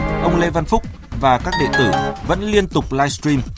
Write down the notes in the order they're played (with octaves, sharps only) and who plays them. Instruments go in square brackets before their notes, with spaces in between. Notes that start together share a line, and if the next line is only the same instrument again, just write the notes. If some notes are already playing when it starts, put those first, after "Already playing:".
Already playing: [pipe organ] D#3 G#3 C#4 G4 [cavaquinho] C6
[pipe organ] C#3 G#3 C#4 [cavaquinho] A#5
[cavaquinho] G#5
G5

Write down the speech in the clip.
ông Lê Văn Phúc và các đệ tử vẫn liên tục livestream